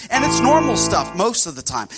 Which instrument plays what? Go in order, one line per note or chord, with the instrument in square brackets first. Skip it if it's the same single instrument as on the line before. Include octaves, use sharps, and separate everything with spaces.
[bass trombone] A1 [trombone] E3 [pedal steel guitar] F4 G4 C#5 [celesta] A5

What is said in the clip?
And it's normal stuff most of the time.